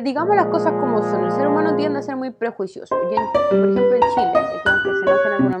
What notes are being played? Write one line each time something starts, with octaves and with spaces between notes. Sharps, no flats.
A#2 F3 G#3
C5
A#5
D5
G3
B4
A#5
F#5
D#5
F#6
G4
C#5
C3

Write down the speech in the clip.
digamos las cosas como son, el ser humano tiende a ser muy prejuicioso. Y por ejemplo en Chile, y aquí aunque se enojen algunos